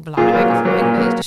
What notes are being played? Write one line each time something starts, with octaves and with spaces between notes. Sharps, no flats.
A#2 F4 G#4
F#3 A#3
A#2
F#3 A#3
A#2
F#3 A#3